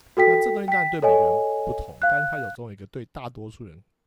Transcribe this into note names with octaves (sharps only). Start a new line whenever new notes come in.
F#4 A4 G5 B6
G5 B6
A4 C#5 D#5 G#5
F5 F#6